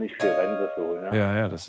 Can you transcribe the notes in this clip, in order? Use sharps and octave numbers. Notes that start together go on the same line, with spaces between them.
C#5 D#5 F5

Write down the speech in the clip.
nicht viel Rente so. Ne? Ja, ja, das